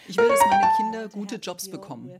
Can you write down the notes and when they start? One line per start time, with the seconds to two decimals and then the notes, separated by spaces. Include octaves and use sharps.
0.18 A#4
0.29 C#5
0.40 A#5
0.52 G5
0.63 A5